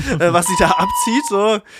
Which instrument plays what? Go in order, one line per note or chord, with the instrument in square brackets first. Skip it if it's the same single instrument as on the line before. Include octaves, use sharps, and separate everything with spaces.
[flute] A#5 [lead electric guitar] B5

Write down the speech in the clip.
äh, was sie da abzieht. So.